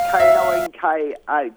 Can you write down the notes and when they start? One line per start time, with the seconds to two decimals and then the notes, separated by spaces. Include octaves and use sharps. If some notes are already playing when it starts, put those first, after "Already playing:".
Already playing: F5
0.20 E5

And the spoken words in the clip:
K O N K A.